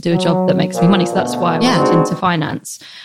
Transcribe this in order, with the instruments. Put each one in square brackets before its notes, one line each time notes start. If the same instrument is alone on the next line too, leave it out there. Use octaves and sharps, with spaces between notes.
[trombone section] F#3
A#2 F3
D2 B2 A3
G#3 B3 C4 D4 D#4 F#4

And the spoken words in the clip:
do a job that makes me money. So that's why I Yeah. went into finance.